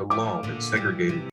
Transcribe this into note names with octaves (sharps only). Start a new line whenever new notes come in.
F3 A3 D6
A#2 D3
E3 G3
C3 E3